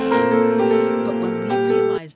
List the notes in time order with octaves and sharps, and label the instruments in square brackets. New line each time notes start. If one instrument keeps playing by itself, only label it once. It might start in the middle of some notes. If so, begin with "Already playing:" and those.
Already playing: [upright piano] A3 C4 C5
A#2 A#3 A#4
A#2 A4
A3
G4
A3 A4
A#2
A#2
A#2
G3 G4
G3 A4